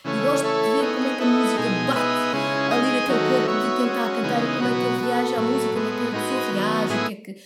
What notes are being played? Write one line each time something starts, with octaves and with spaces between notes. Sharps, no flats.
C#3 E3 A3 C#4
A3 E4 A4 C#5
B3 D#4 G#4
B3 E4 A4 D#5
B2 G#3 D#4 G#4
B3 D#4 G#4 B4 E5
C#3 G#3 C#4 E4 G#4
G#3 D#4 G#4 D#5
D#3 F#3 A3 D#4 F#4
B3 F#4 C#5 E5
G#3 C#4 F#4
C#3 E3 G#3 B3 D#4
B2 F#3 B3 F#4
B3 F#4 A4
A2 F#3 A3
A2 G#3 B3
G#3 D#4 F#4 B4
D#3 F#3 B3
A2 G#3 B3 E4 G#4